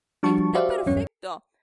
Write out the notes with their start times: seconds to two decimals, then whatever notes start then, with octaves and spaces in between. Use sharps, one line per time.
0.23 F3 G3 D4 F#4 A5 C#6
0.54 F#4 G4 C5 D5 E5 F5
0.86 E2 G2 F#3 C#4 C#5